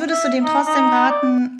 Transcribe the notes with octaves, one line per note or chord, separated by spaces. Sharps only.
E5
D#4
D#4
D5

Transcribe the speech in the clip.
würdest du dem trotzdem raten,